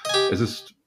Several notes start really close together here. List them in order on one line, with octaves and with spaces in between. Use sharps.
D#5 G#5 G4